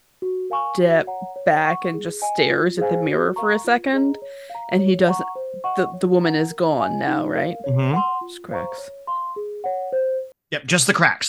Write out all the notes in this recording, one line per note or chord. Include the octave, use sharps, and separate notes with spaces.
F#4
A#4 F5 G#5 C#6
F#4
C#5 F#5 A#5
C#5
F#5 C#6
G#4
D#5 G#5
F4
G#4 C5 F5 G#5
F#4
A#4 F5 A#5 C#6
F4
G#4 D#5 A#5
C#5
F5
A#5
C#5
F#5 A#5 C#6
C5
D#5 F#5 C#6
C#5
F#5 A#5
A#4
D#5 G#5
D#4
A#4 F5
C#5
F#5 C6
F4
C5 F5 A#5 C#6
C#5
F5 C6
G#4
C#5 F#5
C5